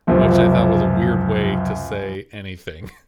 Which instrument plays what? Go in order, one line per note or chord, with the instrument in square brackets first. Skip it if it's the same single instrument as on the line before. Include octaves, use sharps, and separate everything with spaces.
[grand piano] C#2 F#2 C3 F3